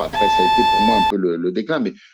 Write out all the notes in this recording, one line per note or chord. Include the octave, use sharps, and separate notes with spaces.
A5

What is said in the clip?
Après, ça a été pour moi un peu le, le déclin, mais